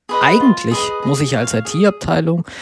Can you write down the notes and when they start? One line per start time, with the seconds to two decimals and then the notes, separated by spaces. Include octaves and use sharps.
0.09 G#4 B4 D#5
0.41 F4
0.71 G#4 B4 D#5
1.02 G#4
1.34 C#5 F5
1.65 G#4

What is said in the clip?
eigentlich muss ich als IT-Abteilung